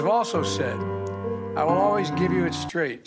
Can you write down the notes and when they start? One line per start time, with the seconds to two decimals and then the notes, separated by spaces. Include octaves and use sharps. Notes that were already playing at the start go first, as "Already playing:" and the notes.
Already playing: A#3 C6
0.35 G2
0.80 G3
1.24 A#3
1.68 D3 C6
2.12 F2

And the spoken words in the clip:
I've also said, I will always give you it straight,